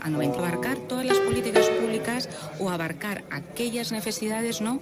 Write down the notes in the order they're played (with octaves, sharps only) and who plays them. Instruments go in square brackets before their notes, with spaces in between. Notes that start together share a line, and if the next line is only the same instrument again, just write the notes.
[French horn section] B2
[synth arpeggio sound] G4
F#4 A4 D#5